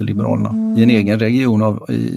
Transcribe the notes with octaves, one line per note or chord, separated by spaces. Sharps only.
D3
G#3
B3
G#3
A3